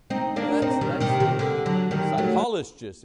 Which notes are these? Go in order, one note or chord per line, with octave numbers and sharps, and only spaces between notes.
C4 D#4
A#3 D4
C4 D#4
D#3 G3
C3 D#3
C3 D#3
D3
D3 F#3
D#3 G3
F#3 A3